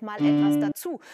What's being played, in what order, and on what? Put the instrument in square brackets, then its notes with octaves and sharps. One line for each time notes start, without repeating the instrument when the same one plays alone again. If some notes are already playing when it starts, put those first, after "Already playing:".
[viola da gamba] D3 D4